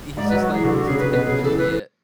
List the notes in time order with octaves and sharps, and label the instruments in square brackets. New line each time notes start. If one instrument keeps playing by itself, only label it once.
[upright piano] G#2 [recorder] D5
[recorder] B4
[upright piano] F#3
[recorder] F#4
[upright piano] E3 [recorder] G#4
[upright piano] D3 [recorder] F#4
[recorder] F#4
[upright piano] C#3 [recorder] G#4
[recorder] B4
[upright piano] B2 [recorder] B4
[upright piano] C#3 [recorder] G#4
[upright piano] E3 [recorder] A4
[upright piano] E3 [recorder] B4